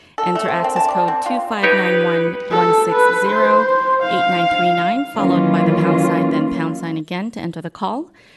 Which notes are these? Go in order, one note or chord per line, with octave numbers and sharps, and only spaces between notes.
A4
A3
C4
C4
A5
D5
C4
F4
D#4 G4 B4 C#5
A4
B4
C5
F5
D#3 E3 F#3 A#3 C#4 F4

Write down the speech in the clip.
Enter access code 2591 160 8939, followed by the pound sign, then pound sign again to enter the call.